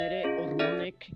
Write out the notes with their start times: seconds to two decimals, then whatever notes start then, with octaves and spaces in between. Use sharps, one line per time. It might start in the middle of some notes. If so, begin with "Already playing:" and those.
Already playing: D#5 F5
0.24 C#4 F4 G#4
0.59 C#4 E4 A4 D5 E5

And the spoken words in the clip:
ere hormonek